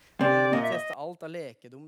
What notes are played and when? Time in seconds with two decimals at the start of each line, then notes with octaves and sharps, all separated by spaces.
0.21 C3 D5
0.53 A#2 D#5
0.63 E5
0.72 D#5